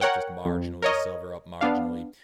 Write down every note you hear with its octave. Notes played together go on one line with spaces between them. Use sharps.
A#4 C#5 F#5 G5
F2
A#4 C#5 D#5
B3 D4 F5